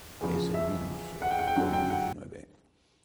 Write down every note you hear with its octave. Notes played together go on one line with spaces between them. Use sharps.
E2 C#3 F3
E5
F#5
G5
F#5
G5
F#2 D3 F#3 F#5
G5
F#5